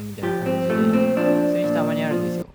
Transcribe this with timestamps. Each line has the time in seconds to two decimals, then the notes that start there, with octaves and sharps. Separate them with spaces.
0.23 F3 G4
0.46 C4
0.70 A#2 A3
0.93 C4
1.17 F3 D4
1.64 A#2
2.11 F3